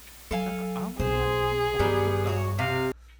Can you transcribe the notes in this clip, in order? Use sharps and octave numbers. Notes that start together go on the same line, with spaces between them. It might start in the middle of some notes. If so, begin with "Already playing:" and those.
F#3 A4 F5 G#5
B1 G#4 C5
G2 D#3 G3 B3
F#4 C#5
C3 F5